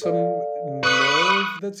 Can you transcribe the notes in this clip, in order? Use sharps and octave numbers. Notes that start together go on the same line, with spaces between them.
A4 D5 F5
B4 C#6 D#6 F#6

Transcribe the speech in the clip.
some nerve that's